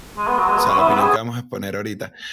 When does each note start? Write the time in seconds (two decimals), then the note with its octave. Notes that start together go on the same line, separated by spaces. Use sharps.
0.17 G#3
0.27 B3
0.38 F#3
0.48 G#3
0.58 B3
0.68 C#4
0.78 E4
0.88 B3
1.00 G#4